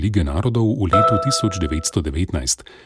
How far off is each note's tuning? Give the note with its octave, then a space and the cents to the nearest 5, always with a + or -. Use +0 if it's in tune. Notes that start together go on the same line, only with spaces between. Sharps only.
B4 +0 E5 +0 E6 +5